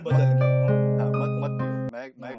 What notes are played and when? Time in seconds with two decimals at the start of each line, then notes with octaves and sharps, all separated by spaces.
0.10 C3
0.41 D5
0.68 G#3
1.14 D#6
1.59 C4